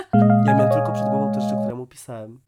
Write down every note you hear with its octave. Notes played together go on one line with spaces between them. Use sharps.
A#2 G#3 F5
D#5
F5
G#5
D#5
C#5